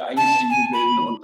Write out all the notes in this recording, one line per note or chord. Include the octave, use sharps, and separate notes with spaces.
A5
G#5
B5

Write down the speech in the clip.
eingestiegen bin und